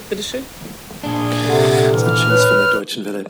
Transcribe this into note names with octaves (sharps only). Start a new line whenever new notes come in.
A#2 D4 G#4
C3 A4 F#5
E3 F6
B4 C#5